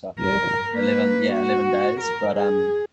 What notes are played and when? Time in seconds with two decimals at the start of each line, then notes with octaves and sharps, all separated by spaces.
0.20 A#4
0.72 A#3 B4
1.33 F#4
2.00 A#4
2.35 G#4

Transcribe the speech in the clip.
So yeah 11 yeah 11 days but um